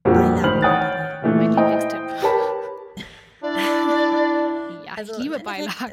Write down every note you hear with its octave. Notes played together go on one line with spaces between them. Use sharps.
G1 F2 A#2 A#3 F#4 G4
A1 D#3 C5 B5 F6 F#7
C#5 F#5 G5 D#6 F#6 A6
A#2 E3 A3
E4 C5 D#5 G5
G4 A#4 B4 C#5 A5 B5
D4 E4 D5